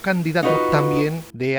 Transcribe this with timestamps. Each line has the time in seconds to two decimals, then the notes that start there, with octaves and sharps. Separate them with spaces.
0.43 D#4 F4 F#4 B4 C#5 D#5